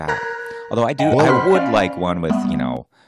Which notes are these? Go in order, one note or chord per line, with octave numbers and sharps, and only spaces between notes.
A#4 A#5 F#6 G#6 A#6
D#5 F#5 G5
C5 B5 C6 F6 B6
C#4 D5 F5
G3 A3 B3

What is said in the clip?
out. Although I do, I would like one with you know